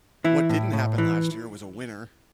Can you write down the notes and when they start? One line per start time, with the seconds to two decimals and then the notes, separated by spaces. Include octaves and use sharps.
0.24 E3 E4
0.49 A2
0.73 A2
0.98 E3